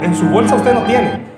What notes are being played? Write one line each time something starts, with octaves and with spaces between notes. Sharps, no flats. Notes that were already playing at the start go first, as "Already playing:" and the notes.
Already playing: G#2 D#3 G#3 A5
G#2
G3 G#5
G5
G#2
G5
G#5